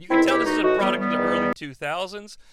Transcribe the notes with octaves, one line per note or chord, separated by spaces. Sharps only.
E2 D#3 C4 E4
E4 G4
D#4 F#4
A2 E3 D#4 F#4
G3 B3
G3 B3
E2 D#3